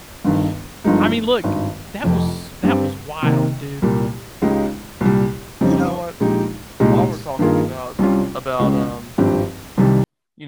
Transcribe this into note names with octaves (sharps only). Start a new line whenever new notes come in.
G1 G2 D#3
G1 G2 F3 G#3 D#4
G#1 G2 D#3
F1 F2 C3
G2 G3 C4
C3 D#3 A#3
C2 A#2 G3 A#3
C#2 C#3 G#3 D#4 G4
C2 A#2 G3
F2 C#3 G3 C4 D#4
A#1 A#2 G#3 D#4 G4
C2 A#2 G#3 D#4 G4
G2 D#3 A#3 F4 G#4
C2 C3 G3 C#4 F4
C#2 C#3 G#3
G#1 G2 F3 C4 G4
C2 C3 D#3 G3